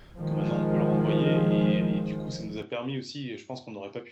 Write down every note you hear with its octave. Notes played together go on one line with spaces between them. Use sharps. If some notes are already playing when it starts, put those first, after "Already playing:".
D#3 F3 G#3